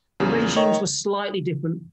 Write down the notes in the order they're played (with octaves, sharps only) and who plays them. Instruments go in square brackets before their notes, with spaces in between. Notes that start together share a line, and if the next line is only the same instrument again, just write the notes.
[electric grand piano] E2 A#2 C#3
[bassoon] D#3 [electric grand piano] C#5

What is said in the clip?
The regimes were slightly different.